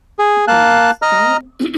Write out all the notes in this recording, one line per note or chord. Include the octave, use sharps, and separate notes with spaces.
G#4
A#3 F5 A5 F#6
D#5 A#5 F6